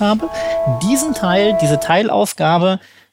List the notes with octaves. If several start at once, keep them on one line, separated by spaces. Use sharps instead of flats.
A3 G#5
F#5
E4 G#5
A3
E4
A3 F#5
E4
A3